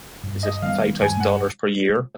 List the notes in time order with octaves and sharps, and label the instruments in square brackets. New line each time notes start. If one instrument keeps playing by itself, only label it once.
[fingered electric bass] G2
[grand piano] D#5
[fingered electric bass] D#3 G3 B3 [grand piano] F5
[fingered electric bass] G2 [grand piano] G#5
[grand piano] F#5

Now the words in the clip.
is it five thousand dollars per year?